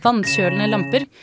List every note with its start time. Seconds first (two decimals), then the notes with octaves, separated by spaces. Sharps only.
0.23 C#3 A#6 E7